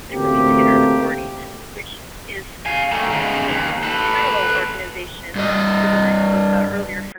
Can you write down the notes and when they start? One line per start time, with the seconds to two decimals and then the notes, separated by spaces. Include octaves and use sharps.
0.11 A1 D2 A3 A#3 C4 G4
2.66 F5 G#5
2.92 D#3 A3
3.10 G#2 C#3
3.48 D#2
3.83 A4 B4
5.36 G2 D#5